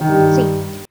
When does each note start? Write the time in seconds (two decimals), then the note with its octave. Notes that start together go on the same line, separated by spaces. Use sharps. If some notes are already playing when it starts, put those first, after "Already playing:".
Already playing: D#3
0.08 G2